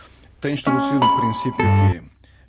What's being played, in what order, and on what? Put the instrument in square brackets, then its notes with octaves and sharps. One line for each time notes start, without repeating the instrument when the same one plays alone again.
[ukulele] C#4
B5
[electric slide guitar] G2 A4